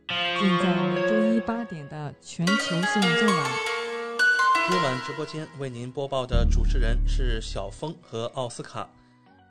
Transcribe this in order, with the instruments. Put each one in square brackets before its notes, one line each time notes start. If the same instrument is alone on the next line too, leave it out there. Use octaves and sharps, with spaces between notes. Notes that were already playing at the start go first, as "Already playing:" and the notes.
[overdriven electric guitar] F3
[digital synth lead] C#6
F#3
C#5
[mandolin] C#4
D#5
G#4
A#3
C#6
A4
A#3
F#6
C6
E4
A#4
[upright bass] D1 D4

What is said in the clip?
尽在每周一八点的全球新闻纵览。今晚直播间为您播报的主持人是小峰和奥斯卡。